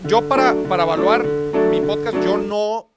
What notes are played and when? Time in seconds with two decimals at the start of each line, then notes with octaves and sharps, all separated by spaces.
0.04 D3
0.35 F#3 A3 D4 A4
0.65 D3
0.95 F#3 A3 D4 A4
1.24 D3
1.53 F#3 A3 D4 A4
1.83 D3
2.13 F#3 A3 D4 A4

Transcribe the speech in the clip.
yo para, para evaluar mi podcast, yo no,